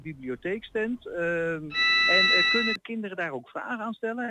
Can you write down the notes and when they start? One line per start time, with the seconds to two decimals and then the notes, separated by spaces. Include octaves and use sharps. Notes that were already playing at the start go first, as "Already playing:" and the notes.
1.74 E6 B6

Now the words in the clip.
bibliotheekstand. Ehm, en eh, kunnen kinderen daar ook vragen aan stellen?